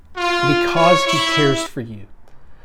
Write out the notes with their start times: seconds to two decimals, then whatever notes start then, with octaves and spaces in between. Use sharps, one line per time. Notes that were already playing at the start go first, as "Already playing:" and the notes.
0.17 F4
0.75 C#5
1.06 E4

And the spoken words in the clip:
because he cares for you.